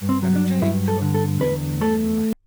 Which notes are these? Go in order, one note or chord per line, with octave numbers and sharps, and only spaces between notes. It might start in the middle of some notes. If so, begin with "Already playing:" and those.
Already playing: G2
C4
F#3
D4
G2 E4
A4
D3
A4
E2 B4
A3 A4